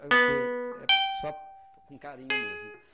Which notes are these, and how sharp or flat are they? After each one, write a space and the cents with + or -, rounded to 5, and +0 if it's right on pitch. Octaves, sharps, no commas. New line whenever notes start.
B3 -10
G5 -15
G#4 +15